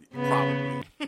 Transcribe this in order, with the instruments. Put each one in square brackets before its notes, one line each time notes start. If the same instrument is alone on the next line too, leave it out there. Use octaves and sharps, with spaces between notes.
[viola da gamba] C#3 B3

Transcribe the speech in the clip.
Probably,